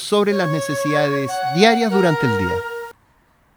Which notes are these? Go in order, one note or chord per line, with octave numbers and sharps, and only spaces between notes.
C#5
F#5
A#4